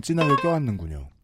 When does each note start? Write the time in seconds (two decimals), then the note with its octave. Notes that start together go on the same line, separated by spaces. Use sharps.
0.21 C5
0.29 C#5
0.38 C5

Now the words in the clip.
진하게 껴안는군요.